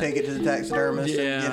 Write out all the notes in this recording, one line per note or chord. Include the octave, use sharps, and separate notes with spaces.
G#4 A4
G#3 E4
A#4 F#5 D6 A6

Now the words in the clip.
take it to the taxidermist and